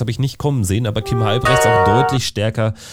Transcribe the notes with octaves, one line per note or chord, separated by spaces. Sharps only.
G4
F#4 A#4 C#5 D#5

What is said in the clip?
Habe ich nicht kommen sehen, aber Kim Heibrechts auch deutlich stärker